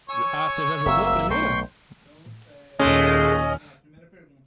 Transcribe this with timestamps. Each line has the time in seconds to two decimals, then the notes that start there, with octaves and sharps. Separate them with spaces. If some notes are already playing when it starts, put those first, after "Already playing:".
0.10 C#5 G#5 C#6 E6
0.86 F#1 A#3 C4 E5 E6
1.30 B1 A3 G5 C6 C#6
2.79 D#2 A#2 G#3 A3 C#4 D#5